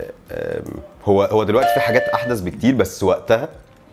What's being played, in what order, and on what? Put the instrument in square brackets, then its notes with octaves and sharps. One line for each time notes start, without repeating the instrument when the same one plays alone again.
[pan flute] D5 [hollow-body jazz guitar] F5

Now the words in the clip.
آه، هو هو دلوقتي في حاجات أحدث بكتير بس وقتها